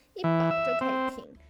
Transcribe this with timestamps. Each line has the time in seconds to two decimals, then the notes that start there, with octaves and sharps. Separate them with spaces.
0.24 E3
0.51 E5
0.81 C4